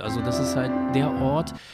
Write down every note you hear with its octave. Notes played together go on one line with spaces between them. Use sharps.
F2 C4
D4
C3 F3 E4
E4
F2 D4
C4
D4
C3 F3 C4
B3
D2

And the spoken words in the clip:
Also das ist halt der Ort,